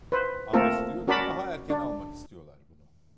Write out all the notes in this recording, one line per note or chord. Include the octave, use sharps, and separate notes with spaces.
B4 C5
A3 A#3 C4 F4 A4 A#4
C#4 F#4 A#4 D5 A5 B5
D4